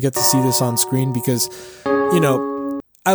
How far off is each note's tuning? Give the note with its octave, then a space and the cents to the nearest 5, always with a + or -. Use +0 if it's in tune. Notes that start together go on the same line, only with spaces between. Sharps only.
F#4 +0 D5 +25 A#5 +0
C#4 +20 G#4 +0 C#5 +0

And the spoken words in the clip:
get to see this on screen because, you know, I